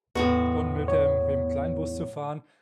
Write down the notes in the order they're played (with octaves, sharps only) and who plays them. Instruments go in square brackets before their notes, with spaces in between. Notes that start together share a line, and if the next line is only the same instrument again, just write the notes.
[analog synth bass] E2 [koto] A2 G#3 F#4 [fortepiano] B3
[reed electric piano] C#5